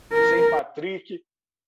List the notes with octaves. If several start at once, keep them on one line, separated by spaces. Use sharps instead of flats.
A#4